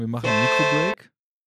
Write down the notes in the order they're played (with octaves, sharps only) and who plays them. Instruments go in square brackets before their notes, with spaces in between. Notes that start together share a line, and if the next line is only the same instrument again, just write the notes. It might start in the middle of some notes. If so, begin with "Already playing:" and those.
[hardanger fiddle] A3 C5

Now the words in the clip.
wir machen So. einen Mikrobreak.